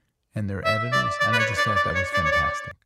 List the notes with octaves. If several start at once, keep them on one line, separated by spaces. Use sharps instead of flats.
E5
D5
D5
B4
C#5
D5
D5
C#5
D5
C#5
D5